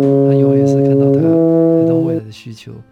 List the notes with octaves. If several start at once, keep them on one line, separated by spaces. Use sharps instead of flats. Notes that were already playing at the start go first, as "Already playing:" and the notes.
Already playing: C#3
E3